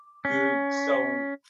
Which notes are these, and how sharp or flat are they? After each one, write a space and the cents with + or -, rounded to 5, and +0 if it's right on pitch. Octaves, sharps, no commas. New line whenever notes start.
C#4 +15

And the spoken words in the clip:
que, que são